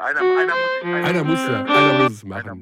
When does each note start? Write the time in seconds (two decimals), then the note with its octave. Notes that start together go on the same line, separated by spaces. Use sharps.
0.19 F#4
0.50 C5
0.84 F3
1.26 C4
1.67 D4 G4